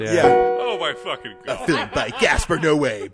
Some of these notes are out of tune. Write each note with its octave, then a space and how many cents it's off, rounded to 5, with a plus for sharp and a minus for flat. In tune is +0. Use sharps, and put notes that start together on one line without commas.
F#4 +0 B4 -40 F#5 +0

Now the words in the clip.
Yeah. Yeah. Oh my fucking A god! film by Gaspar Noé.